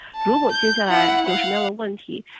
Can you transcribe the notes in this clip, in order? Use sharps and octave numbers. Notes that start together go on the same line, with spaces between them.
A5
G6
E4 F#5
F5 F#5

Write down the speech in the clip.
如果接下来有什么样的问题，